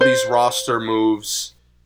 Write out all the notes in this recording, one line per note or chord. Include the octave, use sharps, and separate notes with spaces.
C5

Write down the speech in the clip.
these roster moves,